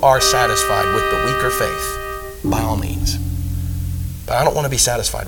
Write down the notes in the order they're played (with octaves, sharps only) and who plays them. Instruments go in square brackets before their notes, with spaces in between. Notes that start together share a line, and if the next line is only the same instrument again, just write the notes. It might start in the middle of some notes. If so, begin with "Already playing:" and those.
[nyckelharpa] G4 D#5
[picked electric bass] F1 C#4 D4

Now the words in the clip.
are satisfied with the weaker faith, by all means, but I don't want to be satisfied